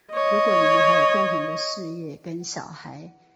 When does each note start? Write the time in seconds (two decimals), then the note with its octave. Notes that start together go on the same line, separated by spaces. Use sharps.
0.14 C#5 D#5